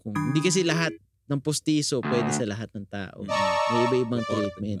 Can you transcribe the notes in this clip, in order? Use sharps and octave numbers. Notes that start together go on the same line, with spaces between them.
D#3 D4 B5 D#6 G#6 D7
E4 G#4
D2
D5 D#5 A5 A#5 C#6 E6
D5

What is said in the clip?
Kung, hindi kasi lahat ng postiso pwede sa lahat ng tao. Mm-hmm. May iba-ibang treatment.